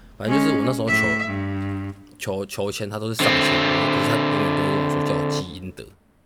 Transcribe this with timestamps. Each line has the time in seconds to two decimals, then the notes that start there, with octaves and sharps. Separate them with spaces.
0.24 G#3 C#4
0.86 A2 E5
1.27 G2
3.20 D3 C4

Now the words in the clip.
反正就是我那时候求求求签，他都是上签，然后可是他永远都会跟我说叫我积阴德，